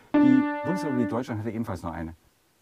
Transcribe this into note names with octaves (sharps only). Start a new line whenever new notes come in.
D4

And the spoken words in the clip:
Die Bundesrepublik Deutschland hatte ebenfalls nur eine.